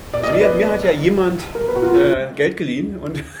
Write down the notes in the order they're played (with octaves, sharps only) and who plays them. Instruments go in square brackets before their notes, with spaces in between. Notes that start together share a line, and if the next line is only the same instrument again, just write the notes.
[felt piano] D5
D#5
D5
B4
A#4
B4
F#4
F4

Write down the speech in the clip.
Also mir, mir hat ja jemand äh, Geld geliehen und